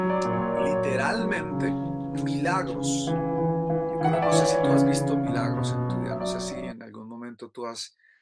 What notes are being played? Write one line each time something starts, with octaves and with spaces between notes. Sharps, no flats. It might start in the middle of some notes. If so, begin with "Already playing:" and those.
Already playing: F#3
D5
A#2
C#5
D5
F#3 C#5
A#2
F#3
C#3
E3
C#3
E3
C#3
E3
E3
E3
E3 F#5
E5
D5
E3 C#5
C#3
C#3
B2
B2
F#3
E5
F#3 D5
F#3